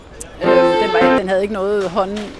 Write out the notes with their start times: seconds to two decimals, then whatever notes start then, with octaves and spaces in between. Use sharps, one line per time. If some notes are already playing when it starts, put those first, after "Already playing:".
0.44 F3 C4 F4 A4 C5
1.01 F3 C4 F4 C5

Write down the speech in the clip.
Øhm, den, var, den havde ikke noget hånd,